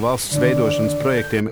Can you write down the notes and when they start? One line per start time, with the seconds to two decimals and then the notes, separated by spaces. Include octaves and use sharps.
0.31 D3 D#3 D4 D5
1.15 A4 G6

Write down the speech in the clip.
valsts veidošanas projektiem